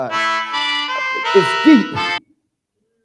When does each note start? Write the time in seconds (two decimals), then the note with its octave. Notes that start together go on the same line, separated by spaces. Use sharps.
0.12 A3 E4
0.53 D4 B5 D6
0.88 C5
1.24 A#4 B4 E5
1.96 F3 A4 A5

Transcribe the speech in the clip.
It's deep.